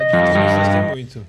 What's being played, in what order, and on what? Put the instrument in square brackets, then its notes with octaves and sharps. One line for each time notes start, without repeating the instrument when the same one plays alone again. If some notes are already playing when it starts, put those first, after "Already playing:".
Already playing: [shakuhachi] D#5
[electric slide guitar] F2
G2